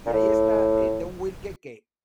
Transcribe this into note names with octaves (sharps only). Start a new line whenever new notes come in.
A#2
A2